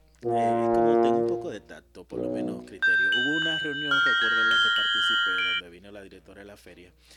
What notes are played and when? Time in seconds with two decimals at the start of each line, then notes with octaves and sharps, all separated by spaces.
0.25 A#2
2.13 B1
2.82 G6
3.12 F#7
3.42 G6
3.91 F6
4.06 A#6
4.22 G#6
4.51 G7
4.76 F#7
5.38 D7